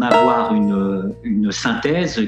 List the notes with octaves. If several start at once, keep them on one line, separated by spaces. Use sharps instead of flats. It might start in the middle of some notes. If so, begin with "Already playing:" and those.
A#4 E5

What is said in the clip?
avoir une, une synthèse